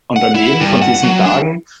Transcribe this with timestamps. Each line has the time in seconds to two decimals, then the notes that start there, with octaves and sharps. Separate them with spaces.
0.16 F#5
0.35 E4
0.60 G2
0.82 F#5
1.03 F#3
1.26 D4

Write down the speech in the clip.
Und an jedem von diesen Tagen